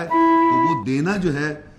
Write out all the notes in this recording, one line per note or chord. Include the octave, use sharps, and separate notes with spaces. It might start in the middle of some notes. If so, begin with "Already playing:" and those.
E4 B5